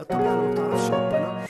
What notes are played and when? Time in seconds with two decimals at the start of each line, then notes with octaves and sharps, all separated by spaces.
0.10 B2 F#3 F#5
0.19 G#4
0.25 A#4
0.41 G#4
0.57 G#4
0.71 A#2 F#3 A#4
0.92 C#5
1.13 D#5